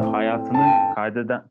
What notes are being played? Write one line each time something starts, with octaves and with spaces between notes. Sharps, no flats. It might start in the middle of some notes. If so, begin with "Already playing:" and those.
Already playing: A2 A3 C4 G5
A5
G5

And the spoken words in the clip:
hayatını kaydeden,